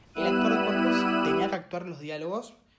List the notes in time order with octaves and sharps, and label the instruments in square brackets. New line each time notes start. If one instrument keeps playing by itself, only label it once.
[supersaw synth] G3 B3 E4 E6 F#6 D#7